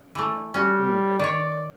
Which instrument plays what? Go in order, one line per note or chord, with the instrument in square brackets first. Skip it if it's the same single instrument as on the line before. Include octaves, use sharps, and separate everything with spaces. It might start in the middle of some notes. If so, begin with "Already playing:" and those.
[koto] E3 A3
[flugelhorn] G3 [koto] C#4 F#4
[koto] D#3 C#5 [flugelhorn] D5